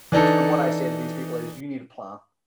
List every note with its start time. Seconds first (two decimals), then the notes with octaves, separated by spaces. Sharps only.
0.12 E3 D4 D#4 A4